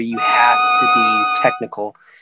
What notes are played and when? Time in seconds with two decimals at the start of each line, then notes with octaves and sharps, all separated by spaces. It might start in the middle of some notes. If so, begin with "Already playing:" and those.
0.18 F#5 D#6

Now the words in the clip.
You have to be technical.